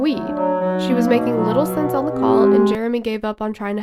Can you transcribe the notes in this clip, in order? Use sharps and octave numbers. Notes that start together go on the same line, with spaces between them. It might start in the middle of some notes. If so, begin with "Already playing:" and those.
Already playing: A3
F#3
D4
F#3
F#3 D#4
A#3
D#4
B2
F#3 F4
B2
F#4
B2
C4 G4
G#3